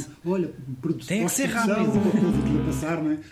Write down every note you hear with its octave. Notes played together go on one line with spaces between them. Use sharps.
G#3 A3
G3
C2 C3